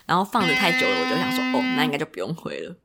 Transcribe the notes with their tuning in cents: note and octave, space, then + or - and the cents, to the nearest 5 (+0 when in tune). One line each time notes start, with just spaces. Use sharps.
C4 -40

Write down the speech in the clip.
然后放着太久了，我就想说，哦，那应该就不用回了。